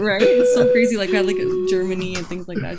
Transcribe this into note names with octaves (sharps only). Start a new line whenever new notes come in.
B4
F#4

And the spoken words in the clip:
right. It's so crazy. Like we had like Germany and things like that.